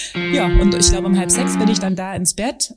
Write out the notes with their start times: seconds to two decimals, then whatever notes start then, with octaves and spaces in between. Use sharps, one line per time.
0.16 F3
1.35 F#2